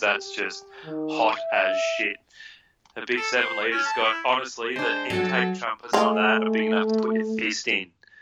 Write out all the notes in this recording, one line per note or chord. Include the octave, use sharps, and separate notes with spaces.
G4
D#3
E5
A4
C5
C#4
A5
E4
G#3 D4 C5
F#3 A4
G#3 A3 F4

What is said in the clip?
That's just hot as shit. The big seven litres got, honestly, the intake trumpets on that are big enough to put your fist in.